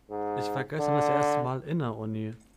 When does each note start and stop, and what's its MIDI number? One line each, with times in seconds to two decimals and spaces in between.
0.10 0.61 44
0.79 1.43 50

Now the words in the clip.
ich war gestern das erste Mal in der Uni